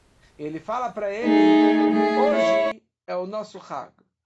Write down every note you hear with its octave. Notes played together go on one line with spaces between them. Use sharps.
A3 D#4 G#4
A3 G#4
E4 C#5